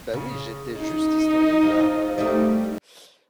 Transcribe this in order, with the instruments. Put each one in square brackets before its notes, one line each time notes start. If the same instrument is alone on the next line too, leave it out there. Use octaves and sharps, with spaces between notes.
[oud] C#3
[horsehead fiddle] D#4
[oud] F3
G3 A3 D#4